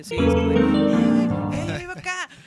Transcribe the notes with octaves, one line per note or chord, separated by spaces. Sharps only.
A#4
E2 C#3 F#3 A#3 C#4 B4
A4
A4
D#3 G#3 C4 D#4 A#4
D5
A#2 F3 A#3 D4
G#2 D#3 G3